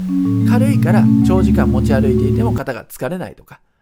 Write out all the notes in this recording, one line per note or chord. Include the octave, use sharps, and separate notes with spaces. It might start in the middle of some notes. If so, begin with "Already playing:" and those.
Already playing: F#3
C#4
A2
A3
B2
B2
A3
C#4
D2
G#3
F4
A2
A3
F#4
A2
B3